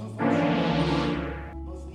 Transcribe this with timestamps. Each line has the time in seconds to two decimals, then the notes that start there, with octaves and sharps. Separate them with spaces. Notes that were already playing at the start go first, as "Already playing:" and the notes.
0.18 D3 E3 F3 A#3 C#4 D4